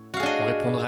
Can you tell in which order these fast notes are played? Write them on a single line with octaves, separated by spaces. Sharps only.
F#4 F5 G#4 D4 D#5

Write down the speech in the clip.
On répondra